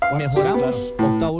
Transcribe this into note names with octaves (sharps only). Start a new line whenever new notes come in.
F5
G4
B3
A2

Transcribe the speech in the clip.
Uruguay. mejoramos, Sí, octavo